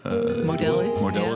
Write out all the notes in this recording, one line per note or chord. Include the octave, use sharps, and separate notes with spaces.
A#3
B3
C3
A#4
G#3
G#2
G#3